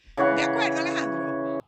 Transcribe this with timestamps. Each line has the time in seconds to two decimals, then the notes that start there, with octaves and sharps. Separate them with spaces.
0.17 C#3 E3 C#5 F#5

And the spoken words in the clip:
¿De acuerdo, Alejandro?